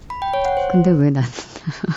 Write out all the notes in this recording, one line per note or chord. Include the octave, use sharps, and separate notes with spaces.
B5
G5
C#5
F#5
C5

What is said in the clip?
근데 왜 난,